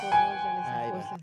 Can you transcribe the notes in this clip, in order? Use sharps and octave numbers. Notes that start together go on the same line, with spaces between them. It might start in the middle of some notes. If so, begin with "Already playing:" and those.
Already playing: F#5 G5
G#5